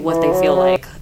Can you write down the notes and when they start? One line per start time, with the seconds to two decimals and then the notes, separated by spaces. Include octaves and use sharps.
0.09 E3
0.32 F#3
0.55 F#3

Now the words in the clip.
what they feel like,